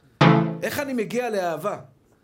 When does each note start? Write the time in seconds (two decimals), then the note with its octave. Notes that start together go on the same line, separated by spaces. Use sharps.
0.21 C#3 E3 F3 A3